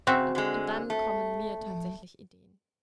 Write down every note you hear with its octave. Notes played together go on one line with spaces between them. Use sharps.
C#3 C4 F#4 E5
D3 G#3
A3